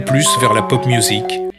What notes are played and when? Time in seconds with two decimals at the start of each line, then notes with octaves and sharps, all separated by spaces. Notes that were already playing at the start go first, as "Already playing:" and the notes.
Already playing: G3
0.08 E5
0.26 C6
0.43 C6
0.59 F#3 G#5
0.75 G#5
0.92 F5
1.09 F#5
1.25 F#5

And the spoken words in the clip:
plus vers la pop music,